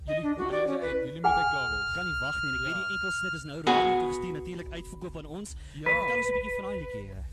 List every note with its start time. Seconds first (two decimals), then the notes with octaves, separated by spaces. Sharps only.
0.08 D#5
0.23 D4
0.38 F#4
0.51 D5
0.67 C#4
0.82 B4
1.24 G#4 F#5 G#5 F6
3.67 B3 F#4 G#4
5.86 B4